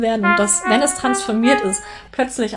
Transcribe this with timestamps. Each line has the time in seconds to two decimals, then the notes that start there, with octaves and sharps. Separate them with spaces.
0.24 F4
0.64 F#4
1.05 G4
1.45 G#4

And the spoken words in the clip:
werden und dass, wenn es transformiert ist, plötzlich